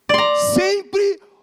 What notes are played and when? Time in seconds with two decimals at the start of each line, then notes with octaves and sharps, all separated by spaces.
0.09 D5
0.14 C6
0.18 A#5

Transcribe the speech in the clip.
sempre